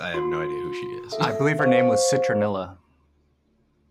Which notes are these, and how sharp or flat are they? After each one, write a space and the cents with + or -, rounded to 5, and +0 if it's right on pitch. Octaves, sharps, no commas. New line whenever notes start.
F4 +40 C6 +0
A4 +0 E5 +0
C5 +0 F5 +25 C#6 +0